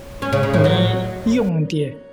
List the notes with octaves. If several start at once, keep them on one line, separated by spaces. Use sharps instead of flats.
C#4
C#3
C#3
A2
F#3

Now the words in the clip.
你用的。